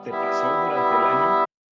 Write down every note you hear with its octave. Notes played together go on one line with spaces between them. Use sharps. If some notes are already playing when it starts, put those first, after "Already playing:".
Already playing: G3 B3
E4 E5
E4 E5